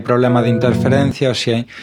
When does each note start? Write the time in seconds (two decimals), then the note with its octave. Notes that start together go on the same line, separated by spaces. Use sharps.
0.23 B2 F4 B4 E5 F#6
0.61 F#2 A2 C#3 F#3 A#3